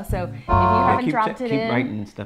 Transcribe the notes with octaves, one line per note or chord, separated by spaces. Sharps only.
A2 C#3
G1 F#2 F#3 A3 F4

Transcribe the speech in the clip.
though. So if you haven't dropped it in,